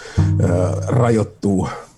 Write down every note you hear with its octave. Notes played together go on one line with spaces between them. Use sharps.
G2 D#3